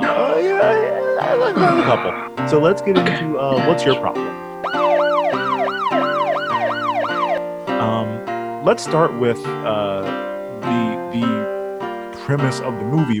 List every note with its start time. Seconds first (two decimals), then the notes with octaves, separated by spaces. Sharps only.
0.02 F3 A#3 D4 F4
0.61 C3 G3 A#3 G4
1.20 D3 F3 A#3 F4
1.80 C3 A#3 F4
2.37 C3 A#3 D4
2.97 C3 A#3 F4
3.56 C3 A#3 D4 F4
4.15 F3 C4 G4
4.73 F3 D4 F4
5.32 C3 G3 C4 G4
5.91 D3 G3 C4 F4
6.50 A#2 A#3 D4
7.09 F3 A#3 D4 F4
7.67 G3 C4 F4
8.27 A#2 A#3 F4
8.85 D3 A#3 G4
9.44 D3 A#3 G4
10.03 G3 C4 F4
10.62 C3 F3 C4 F4
11.22 G3 C4 G4
11.80 G3 A#3 F4
12.38 C3 G3 A#3 G4
12.97 G3 D4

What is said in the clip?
No. yeah, yeah, there's a couple. So let's get into uh, what's your problem. Um, let's start with uh, the the premise of the movie,